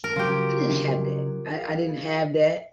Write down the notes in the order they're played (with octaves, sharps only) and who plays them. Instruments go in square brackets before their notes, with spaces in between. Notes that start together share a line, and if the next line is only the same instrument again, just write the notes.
[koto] A#4
[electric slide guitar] C#3 F#3 [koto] F3 G4
[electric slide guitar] G#4 F5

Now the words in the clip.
I didn't have that. I, I didn't have that.